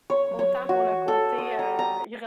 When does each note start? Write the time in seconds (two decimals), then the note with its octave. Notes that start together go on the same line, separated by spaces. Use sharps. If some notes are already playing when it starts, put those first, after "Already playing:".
0.10 C#5
0.39 C#5
0.69 F#4
1.08 A4
1.38 D#6
1.59 A#5
1.79 A#5